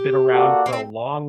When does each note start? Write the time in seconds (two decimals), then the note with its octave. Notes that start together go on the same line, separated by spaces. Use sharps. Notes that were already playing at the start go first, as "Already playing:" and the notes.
Already playing: G4
0.30 A#3 F#4 A4 D5 F#5
0.66 A#3
0.73 C4